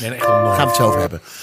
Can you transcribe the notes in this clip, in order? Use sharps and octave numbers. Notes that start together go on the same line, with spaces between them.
F4 D5
F4
F4
D3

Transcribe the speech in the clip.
Nee, echt nog nooit. Gaan we het zo over hebben.